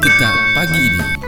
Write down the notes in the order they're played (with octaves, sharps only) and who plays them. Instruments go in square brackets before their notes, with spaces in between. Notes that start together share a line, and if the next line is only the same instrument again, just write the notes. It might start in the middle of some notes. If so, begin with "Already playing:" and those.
[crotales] G6 C#7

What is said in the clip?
kita pagi ini